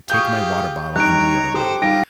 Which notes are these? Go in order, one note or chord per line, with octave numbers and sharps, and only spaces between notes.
F4 G4 G#4 C#6 D#6 G6
G3 D#4 C#5 A#5 F#6 D7
G4 A4 C5 G5
G3 D#4 F4 G5 A#6 D7